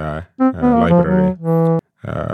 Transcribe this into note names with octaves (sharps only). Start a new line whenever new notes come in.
C4
B3
A#3
F3
F#3
E3